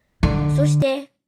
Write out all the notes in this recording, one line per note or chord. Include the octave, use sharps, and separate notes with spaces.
D3